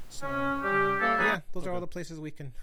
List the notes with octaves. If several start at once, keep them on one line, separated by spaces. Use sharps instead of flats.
C#4
G3 G4
E3 A#3 A4
C#3 E3 D#4 G#4 B4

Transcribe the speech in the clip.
So, Okay. um, but yeah, those are all the places we can.